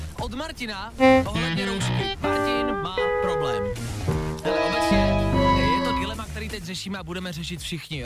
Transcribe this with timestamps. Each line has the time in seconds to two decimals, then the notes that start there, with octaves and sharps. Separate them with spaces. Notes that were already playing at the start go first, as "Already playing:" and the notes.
1.01 C4
1.35 E3
1.57 G3
1.80 B1
2.00 G4
2.24 D4 G4
2.98 G#4 B4
4.08 D#2
4.45 D#4 E4 A#4 C5 D#5 G#5
4.91 G1 G3 C#5
5.33 F2 C#5 B5